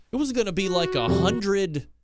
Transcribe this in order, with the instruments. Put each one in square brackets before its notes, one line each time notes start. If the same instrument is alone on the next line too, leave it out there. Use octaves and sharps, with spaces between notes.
[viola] F#4
[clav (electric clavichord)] F2 C3 G3